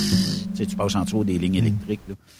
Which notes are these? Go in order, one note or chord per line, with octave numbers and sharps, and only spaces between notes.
F#3 G#3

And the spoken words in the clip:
sais, tu passes en dessous des lignes électriques. Là.